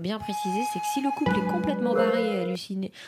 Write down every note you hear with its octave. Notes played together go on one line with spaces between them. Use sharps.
G#5
F#3 G#3 D4 B4
G#4 A#4 C5 F5